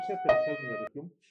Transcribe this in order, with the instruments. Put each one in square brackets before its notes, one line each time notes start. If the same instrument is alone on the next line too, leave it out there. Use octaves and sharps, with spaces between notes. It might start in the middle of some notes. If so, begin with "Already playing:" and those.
Already playing: [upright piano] F#5
D#5